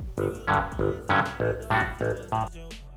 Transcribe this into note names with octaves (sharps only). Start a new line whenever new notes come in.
G1
G2 D3 F#3 C#4
G1
G2 D3 F#3 C#4
A1
A2 G3 D4 F#4
A1
A2